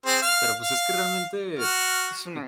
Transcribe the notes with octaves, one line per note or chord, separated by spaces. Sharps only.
C4 G#4 C5
F5 F6
F5
F#4 F6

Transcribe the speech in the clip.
Pero pues es que realmente Es una.